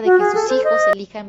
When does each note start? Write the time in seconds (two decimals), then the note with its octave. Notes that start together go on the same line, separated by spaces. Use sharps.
0.05 F#4
0.19 G#4
0.34 A4
0.49 C5
0.64 D#5